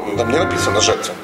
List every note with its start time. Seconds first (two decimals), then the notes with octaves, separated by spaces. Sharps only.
0.14 G1 F4
0.37 F2 D3 G3
0.60 G1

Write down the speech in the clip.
Ну, Там не написано жертвенно.